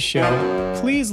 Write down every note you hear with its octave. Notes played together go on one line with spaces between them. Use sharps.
E3
F3
B2
F#2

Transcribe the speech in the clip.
show, please